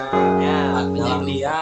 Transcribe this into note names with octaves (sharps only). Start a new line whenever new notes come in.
F#2 G#4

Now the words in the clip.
Contohnya Lagu kopi.